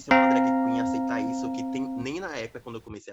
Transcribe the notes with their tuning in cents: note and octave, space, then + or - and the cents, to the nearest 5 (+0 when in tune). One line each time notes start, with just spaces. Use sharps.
C4 +0 F5 -5 A#5 +0